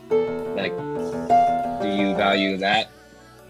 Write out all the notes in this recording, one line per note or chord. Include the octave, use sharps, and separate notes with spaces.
E2 A4
E2
E2
F3
D3
E2
E2
E2 F5
E2
E2
G3
G3
F2
E5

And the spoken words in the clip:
like, do you value that